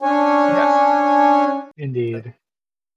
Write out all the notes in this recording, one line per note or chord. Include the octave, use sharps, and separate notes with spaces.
C#4 D4 C#5 G#5